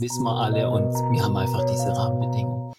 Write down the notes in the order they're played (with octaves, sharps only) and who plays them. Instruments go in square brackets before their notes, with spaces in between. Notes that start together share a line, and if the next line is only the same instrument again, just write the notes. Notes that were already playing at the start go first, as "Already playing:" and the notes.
[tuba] B2 [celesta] A#5
[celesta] A#4
D#5
A#4
A#5
A#4
A#5
C#5
F5
C#5
A#5
C#5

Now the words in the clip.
wissen wir alle und wir haben einfach diese Rahmenbedingungen.